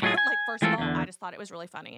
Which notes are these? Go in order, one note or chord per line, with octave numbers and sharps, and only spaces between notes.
A2 F#3 G#3 A3 F4 G#4
G#5
E3 G#3 A3 C4 F4 A4
E2 D3